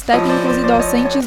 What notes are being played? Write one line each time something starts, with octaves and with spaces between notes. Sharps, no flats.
A2 F3 C#5 D#5
C5 D5
C5 D5
C5 D5
C#5 D#5
C#5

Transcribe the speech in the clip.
técnicos e docentes